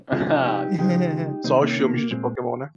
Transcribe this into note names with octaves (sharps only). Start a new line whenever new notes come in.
C3 F3 G#3 F4 G#4
D#4 G4
C#3 F3 G#3 D#4 G4
C3 D#3 G3 C4 D#4
C4
A#3 C#4
A#3
A#3
A#2 G#3 C4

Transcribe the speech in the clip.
Ah, não. Só os filmes de Pokémon, né?